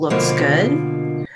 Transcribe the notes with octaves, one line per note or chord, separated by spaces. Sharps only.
B2 D3 F3 A#3